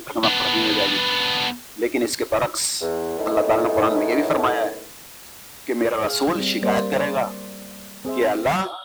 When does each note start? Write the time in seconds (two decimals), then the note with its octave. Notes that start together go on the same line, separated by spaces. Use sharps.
0.24 B3 D4
2.81 E2
3.18 F#2 A2 G#3 A3 B3 D#4
6.04 G#4 F5
6.35 G3 C4
6.62 G3 A#3 C5 D5
6.92 C5 D5
8.05 C4 G#4 C5 E5